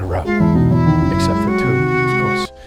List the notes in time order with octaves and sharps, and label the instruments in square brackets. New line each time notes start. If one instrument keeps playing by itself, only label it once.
[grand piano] G#3 [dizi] F4
[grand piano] E2 [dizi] E4
[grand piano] B2 [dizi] D#4
[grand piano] E2 [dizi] E4
[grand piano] D#3
F#1
F#2
G#3
[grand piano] F#3 [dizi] F#4
[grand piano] C3
D#3
C3
G#3